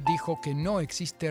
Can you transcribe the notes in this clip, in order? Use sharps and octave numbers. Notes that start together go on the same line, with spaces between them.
A5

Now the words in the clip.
dijo que no existe